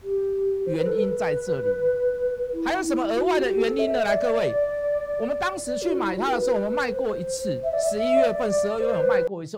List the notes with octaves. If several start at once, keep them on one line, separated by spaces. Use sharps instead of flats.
G4
C5
B4
A4
B4
E4
E4
F#4
G4
A4
E5
D5
D5
D5
F#4
E4
F#4
B4
C5
E5
D5
E5
D5
C5
B4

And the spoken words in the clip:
原因在这里嘛？还有什么额外的原因呢？来，各位，我们当时去买它的时候，我们卖过一次，十一月份、十二月份有卖过一次。